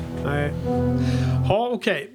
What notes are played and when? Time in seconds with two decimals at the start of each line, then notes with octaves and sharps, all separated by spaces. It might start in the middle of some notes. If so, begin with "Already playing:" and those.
Already playing: E2 B2
0.64 F2 C3 B3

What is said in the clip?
Nej. Ja, okej.